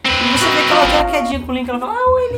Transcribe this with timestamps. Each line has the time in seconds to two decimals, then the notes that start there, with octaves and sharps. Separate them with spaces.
0.05 C4 B4
0.41 F#4 A#4 D#5
0.69 C#4 F4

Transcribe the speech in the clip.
E você vê que ela tem uma quedinha com o Link, ela fala, ah, oi